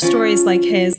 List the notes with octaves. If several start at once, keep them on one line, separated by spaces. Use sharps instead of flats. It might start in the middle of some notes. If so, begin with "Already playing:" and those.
F3 C#4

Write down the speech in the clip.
stories like his